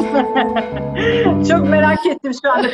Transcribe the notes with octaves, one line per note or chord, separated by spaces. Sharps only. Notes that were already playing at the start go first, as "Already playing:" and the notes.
Already playing: A3 B3 A5
A3
B3
C#2
G2
G2
G3
C#3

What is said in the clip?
Çok merak ettim şu anda.